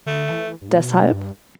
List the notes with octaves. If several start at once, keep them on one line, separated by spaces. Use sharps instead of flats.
D3 A3
E3
G2
A2
B2
G2